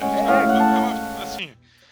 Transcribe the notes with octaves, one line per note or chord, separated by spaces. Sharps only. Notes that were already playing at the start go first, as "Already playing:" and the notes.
Already playing: G#3 C#4 F#5 G#5
A2 F5
F#5
A5